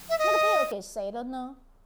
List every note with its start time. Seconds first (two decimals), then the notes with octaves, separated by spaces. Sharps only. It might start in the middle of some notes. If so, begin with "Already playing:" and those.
0.10 E5
0.19 D#5